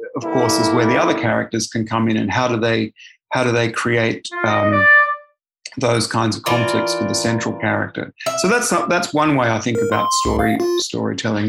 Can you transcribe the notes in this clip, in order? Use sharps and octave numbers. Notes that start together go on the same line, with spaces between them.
D3 E3 G3 A#3 E4
F4
D#5
D5
E3 D4 F4 A#4
E5
A#4
C6
C2
F5
F4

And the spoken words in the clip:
of course, is where the other characters can come in and how do they how do they create um, those kinds of conflicts for the central character. So that's not, that's one way I think about story storytelling.